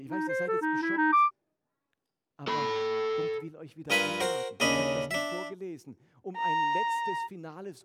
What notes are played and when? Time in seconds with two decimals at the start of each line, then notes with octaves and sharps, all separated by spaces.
0.08 D#4
0.28 C5
0.48 A4
0.61 D#4
0.82 E4
0.97 D#4
1.13 D6
2.47 A4 B5
3.90 G2 F4 A#4 B4 G#5 B5
4.20 F#4 A#4 C5
4.60 D#2 C#3 C#4 D4 D#5 B5
5.11 D4 E5
6.37 A#5